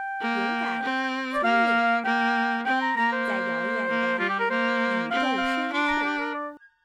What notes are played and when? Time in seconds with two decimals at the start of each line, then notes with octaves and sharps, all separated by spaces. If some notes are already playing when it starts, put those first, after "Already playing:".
Already playing: G5
0.21 A#3
0.83 C4
1.33 D5
1.43 A#3 F5
2.05 A#3 G5
2.66 C4 G5
2.82 A#5
2.97 A#3 A#5
3.12 C5
3.89 A#3
4.19 G3 F4
4.29 G4
4.39 A#4
4.50 A#3 C5
5.11 C4 F5
5.25 G5
5.38 F5
5.73 D4 C6
5.88 A#5
6.04 G4
6.19 A#4
6.34 D5